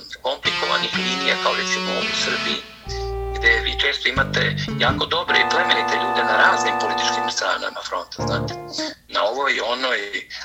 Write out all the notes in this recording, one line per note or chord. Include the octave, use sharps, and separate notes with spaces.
F3
F#3
A3 B3
A#1 G4
G1
C#3 A3
G#1 E2 G#3 D4
A#2 B3 A5
D2 A#2 A#4 C5 G#5
F4
D#4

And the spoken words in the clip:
komplikovanih linija kao recimo u Srbiji, gdje vi često imate jako dobre i plemenite ljude na raznim političkim stranama fronta, znate, na ovoj i onoj,